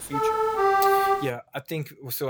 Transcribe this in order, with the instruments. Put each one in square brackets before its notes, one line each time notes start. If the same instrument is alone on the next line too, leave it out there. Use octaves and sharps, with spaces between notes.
[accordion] A4
[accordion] G4 [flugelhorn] G5